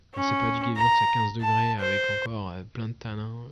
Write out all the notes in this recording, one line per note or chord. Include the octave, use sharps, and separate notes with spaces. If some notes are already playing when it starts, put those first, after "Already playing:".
C#4
A#5
A5
C5